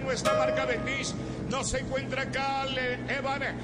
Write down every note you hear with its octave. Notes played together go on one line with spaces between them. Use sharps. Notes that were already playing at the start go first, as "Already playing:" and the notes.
C#4 D#5